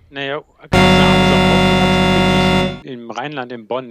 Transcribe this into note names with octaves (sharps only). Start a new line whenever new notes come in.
G1 F#3 F5